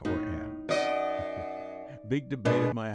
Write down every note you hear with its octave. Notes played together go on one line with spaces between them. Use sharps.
A2 D#4
F#2 D5 D#5
B2 G#3 D4 D#5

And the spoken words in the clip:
or ends. big debate at my